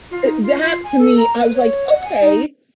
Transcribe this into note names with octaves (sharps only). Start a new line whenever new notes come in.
F4
D#4
F4
F4
G#5
A4
A#5
B4
C#5
F#5
G#5
D#4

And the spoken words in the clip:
Uh, that to me, I was like, okay,